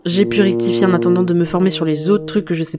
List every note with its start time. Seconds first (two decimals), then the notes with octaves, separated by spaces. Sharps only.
0.12 A#2
1.39 D#3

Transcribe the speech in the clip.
j'ai pu rectifier en attendant de me former sur les autres trucs que je sais